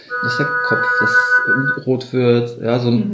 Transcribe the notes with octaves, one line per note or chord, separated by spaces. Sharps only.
B4 D#6 F#6 G#6